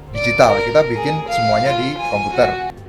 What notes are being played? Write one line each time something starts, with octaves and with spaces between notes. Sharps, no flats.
D5
A#4
G#4
F5
F4
G#5
F#4